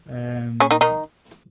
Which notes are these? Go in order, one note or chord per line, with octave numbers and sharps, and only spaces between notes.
C#3 C#4
D#3 D#4
D#3 D#4